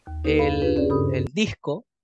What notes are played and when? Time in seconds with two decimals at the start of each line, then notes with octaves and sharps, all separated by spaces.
0.07 D#2
0.24 A#3 D#4 G4 A4 B4
0.39 F#2 G#4 F5 B5
0.62 D4 F4 G4 B4
0.76 C4 C#4 G#4 C#5 D5
0.90 G2 C#3 G4 A4 B5 D#6